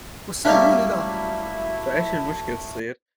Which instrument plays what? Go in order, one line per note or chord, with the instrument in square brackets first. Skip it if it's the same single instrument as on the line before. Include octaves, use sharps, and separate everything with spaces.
[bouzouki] F#3 E5 G5 [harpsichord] G3 A#3 C#4 [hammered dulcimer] A3 [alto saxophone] E4